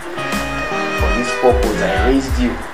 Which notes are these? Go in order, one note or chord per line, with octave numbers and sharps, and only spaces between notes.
C#3 C#4 D#5
D#3 G3 G4
B4
F3 C#4
E4 F#4 B4 E5 F#5